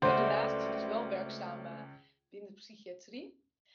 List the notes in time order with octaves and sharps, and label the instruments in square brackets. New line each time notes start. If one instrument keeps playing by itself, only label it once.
[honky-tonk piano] C#2 C#4 [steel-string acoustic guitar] A3 C4 [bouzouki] F#4 B4 [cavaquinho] C5 D5